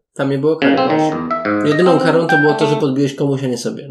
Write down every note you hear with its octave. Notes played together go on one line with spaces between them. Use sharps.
C#3
C4
D#3
E2
E5
G#2
D#5
C4
C4
G5
A3
A3